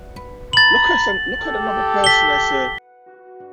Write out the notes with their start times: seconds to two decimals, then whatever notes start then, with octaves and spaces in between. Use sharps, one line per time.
0.53 A#5 B5 A6 F#7
1.41 G4 A4
2.04 B6 G7